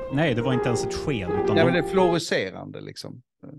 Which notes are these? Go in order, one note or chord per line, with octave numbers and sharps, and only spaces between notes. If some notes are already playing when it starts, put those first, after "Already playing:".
Already playing: C5
G2 D#3
A#4
G#4
G4
A#2 F3
G#4
A#2 F3 G4
G4
F4
G4
A#2 F3 G#4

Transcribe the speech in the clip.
Nej, det var inte ens ett sken. Utan Nej de, men det är fluorescerande liksom.